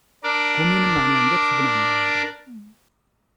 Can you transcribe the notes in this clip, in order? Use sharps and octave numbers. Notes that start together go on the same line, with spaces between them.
D4 A#4 D5